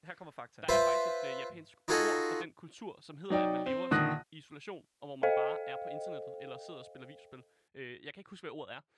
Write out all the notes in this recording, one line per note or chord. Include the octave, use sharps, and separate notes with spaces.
F4 B4 C5 E5
D#4 F4 F#4 G#4 A4 D#5
F#3 D#4 D5 G5
C4
A#1 D3 D#3 D#6 F#6 A#6
A4 C5 D#5 F5 G5